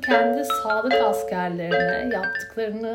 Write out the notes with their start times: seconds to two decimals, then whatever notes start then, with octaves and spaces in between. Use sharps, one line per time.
0.04 A6
0.11 A4 C#5 F5 G6
0.50 E6
0.70 F6
0.91 A4 C#5 F5
1.71 A4 C#5 F5 G6
1.80 A6
1.89 G6
2.11 A6
2.23 G6
2.35 A6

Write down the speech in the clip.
kendi sadık askerlerine yaptıklarını